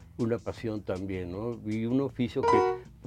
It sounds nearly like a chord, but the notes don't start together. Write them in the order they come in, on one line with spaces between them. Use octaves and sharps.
A#4 B5 F#4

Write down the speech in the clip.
una pasión también, ¿no? Y un oficio que